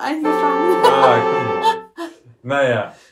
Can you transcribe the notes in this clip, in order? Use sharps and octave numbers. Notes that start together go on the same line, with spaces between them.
F#3 C4 G4 A4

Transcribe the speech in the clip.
eingefangen. Ah, komm on. Naja,